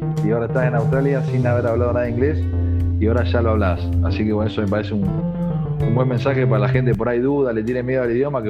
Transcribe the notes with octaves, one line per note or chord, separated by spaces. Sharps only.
D#3
D#3
D#3
D3
D#3
C3
G#2
G2
F2
G2
F2
F2
F2
G2
G2
D#3
F3
F3
D#3
D3
D3
C3
C3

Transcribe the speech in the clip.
y ahora estás en Australia sin haber hablado nada de inglés y ahora ya lo hablas. Así que bueno, eso me parece un, un buen mensaje para la gente por ahí duda, le tiene miedo al idioma, que